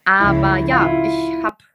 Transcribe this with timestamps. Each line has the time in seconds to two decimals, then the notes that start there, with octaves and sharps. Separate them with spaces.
0.20 C#2 C#3 F3 E4
0.72 F4
0.81 E4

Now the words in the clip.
Aber ja, ich habe